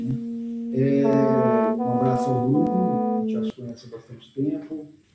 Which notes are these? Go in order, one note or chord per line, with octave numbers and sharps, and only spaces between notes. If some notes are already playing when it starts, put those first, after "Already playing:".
Already playing: A#3
A3
B3
A3 B3